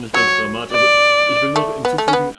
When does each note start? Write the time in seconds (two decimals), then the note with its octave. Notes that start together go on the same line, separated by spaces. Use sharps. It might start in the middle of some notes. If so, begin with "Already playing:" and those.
0.14 F#3 C#5
0.72 D5
1.56 A3
1.85 B3
1.98 A3
2.08 C#4
2.13 B3